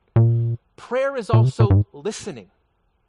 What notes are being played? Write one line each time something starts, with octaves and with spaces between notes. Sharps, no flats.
A#2
A#2
C3
A#2
G2
G#2